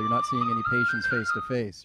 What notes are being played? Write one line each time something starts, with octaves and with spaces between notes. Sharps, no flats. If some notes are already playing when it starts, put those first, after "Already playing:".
Already playing: D6
D#6
F6
G6
G6
F6
D#6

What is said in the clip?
You're not seeing any patients face to face.